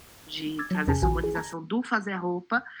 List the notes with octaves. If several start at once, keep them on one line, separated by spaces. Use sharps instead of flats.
D6 E6 G#6 A6
F#3 A5
E2 C3 C#4 G#4 G#5 A5
A#1 D#3 F#4 G#5
G#4
A5 A#5 G#6 A#6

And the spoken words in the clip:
de trazer essa humanização do fazer a roupa